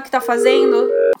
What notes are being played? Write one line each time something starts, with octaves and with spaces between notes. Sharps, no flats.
A#4
G#4
F#4
G#4
A#4
C#5